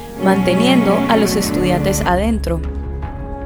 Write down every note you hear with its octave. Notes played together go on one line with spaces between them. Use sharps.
B2 F#3 A3 C#4
D3 D4
B2 A3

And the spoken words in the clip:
manteniendo a los estudiantes adentro.